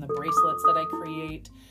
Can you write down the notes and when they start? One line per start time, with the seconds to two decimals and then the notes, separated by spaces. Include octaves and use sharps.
0.09 A4
0.28 D6
0.37 A4 D#6
0.64 A4 D#6
0.93 E4